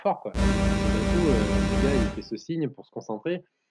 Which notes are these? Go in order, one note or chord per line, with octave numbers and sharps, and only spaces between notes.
A1 D#2 G3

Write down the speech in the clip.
fort. C'est d'un coup, euh, le gars, il fait ce signe pour se concentrer,